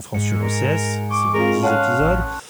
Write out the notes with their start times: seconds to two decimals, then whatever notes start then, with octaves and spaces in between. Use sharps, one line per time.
0.14 G#2 C#7
0.39 A#4
1.11 C#6 D6
1.34 G#3 C4 F4 A#4
1.63 C#4 A4 F5 F#5 A5 C6 F#6
2.00 A1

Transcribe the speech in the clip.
France sur ECS, c'est en 10 épisodes.